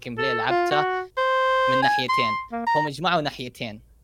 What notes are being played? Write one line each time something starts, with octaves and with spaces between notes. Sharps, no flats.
A4
F4
F#4
C5
G#5
C6
A#3
A#5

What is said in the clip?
gameplay لعبته. من ناحيتين. هم جمعوا ناحيتين